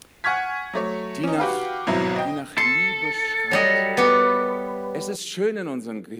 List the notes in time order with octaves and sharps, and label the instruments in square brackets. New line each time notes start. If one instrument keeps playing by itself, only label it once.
[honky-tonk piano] F#5 G#5 C#6 F6 G#6 B6
F#3 A3 C#5
C#4 D#4
F#4 G4 B4 F5
G#1 B2 F#3 E4
D#5 G5
[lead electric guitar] A4 [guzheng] C6
[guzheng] F#3 G3 D#5
B3 G4 B4